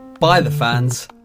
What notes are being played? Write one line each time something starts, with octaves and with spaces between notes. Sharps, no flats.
C#3
D3
B2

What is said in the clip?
by the fans